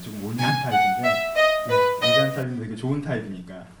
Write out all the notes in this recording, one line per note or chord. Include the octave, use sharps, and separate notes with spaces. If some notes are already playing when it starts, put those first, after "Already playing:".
G#5
F#5
E5
D#5
B4
D#5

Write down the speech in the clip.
조금 올드한 타입인데 네, 올드한 타입인데 되게 좋은 타입이니까